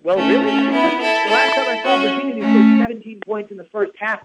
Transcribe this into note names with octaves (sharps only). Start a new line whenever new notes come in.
A3 C#4
A3 C#4
B3 E4
E4 A4
E4 A4
C#4 F#4
A3 C#4